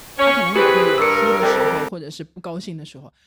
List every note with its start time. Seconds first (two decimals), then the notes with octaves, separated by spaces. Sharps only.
0.18 C#4 C#6
0.56 E3 C4 G4 G#4 B4
0.98 G2 A#4 E6 C#7
1.41 F2 C3 G3